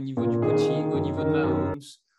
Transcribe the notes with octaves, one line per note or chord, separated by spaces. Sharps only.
A#2
D#3 G#4
D#3
F#2
D#3 A#4
F#2